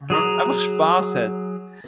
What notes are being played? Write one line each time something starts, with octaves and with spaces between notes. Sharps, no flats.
F#3 G#4 A#5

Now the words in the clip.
Mhm. Einfach Spaß hat.